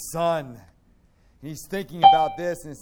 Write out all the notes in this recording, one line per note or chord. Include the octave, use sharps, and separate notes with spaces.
G5